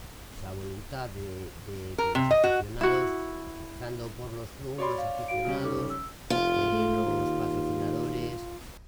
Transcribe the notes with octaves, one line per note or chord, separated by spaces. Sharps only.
A#4
C3
D#5
F#4
E4 F#4
F#4 C#5 D5 B5 C6
F5
F#4 F5 D7
C#3 G3 C#4
D#4 A4 D6
E6
F1 F4
A3
D#2